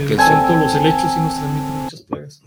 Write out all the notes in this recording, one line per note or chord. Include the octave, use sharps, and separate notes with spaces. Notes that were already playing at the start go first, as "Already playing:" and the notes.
C4 A4 G#5 A5